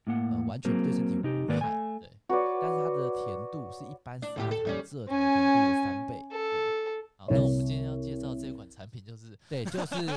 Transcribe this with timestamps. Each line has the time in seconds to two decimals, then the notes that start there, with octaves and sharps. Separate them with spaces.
0.07 A2 A#3 F#5
0.65 F#3 A#3 C4
1.23 C3 D#4 G4
1.48 G#2 D#3 A#3 B4 D5
1.61 A3 G#5
2.29 F#4 B4 C#5 D5
4.22 D4
4.36 D#2 A2 G4
4.51 A4
4.65 D#2 G3 C#4
5.09 C#4 G#5
6.32 A4
7.28 C2 C#5